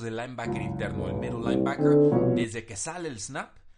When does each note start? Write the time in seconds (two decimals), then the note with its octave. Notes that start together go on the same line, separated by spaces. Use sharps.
0.45 F#1 C#2
0.94 B1
1.43 C2
1.78 D3 C4 D#4 G5
2.12 C2 B2 F3 C#5